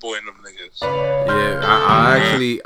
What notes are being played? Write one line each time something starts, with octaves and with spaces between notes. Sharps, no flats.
C#3 B4 C#5 D5 F5
C6 F6 G6
A4
D#2 G3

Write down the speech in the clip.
Boy and them niggas. Yeah, I, I actually